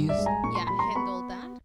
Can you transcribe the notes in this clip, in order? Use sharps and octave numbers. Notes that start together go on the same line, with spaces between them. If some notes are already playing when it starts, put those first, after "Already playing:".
Already playing: G2
D5 E5
G#3
G#5 A#5
A#2 C#6
C6
G3 B5
A#5 C6
B3 B5 C#6